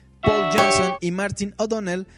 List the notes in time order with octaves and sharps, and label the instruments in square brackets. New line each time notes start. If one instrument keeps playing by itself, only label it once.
[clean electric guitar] D4 F#4 [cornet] E5
[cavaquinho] G4 [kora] C#5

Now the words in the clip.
Paul Johnson y Martin O'Donnell.